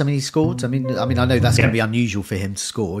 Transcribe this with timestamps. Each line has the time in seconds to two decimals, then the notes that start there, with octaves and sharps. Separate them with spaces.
0.44 B2
0.84 C5
1.08 F#2
1.40 A#2 D3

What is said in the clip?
I mean, he scored. I mean, I mean, I know that's going to be unusual for him to score.